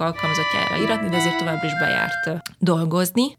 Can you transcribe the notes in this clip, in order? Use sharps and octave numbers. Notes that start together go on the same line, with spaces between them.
D5 B5
E4
F#5 B5
F5
G6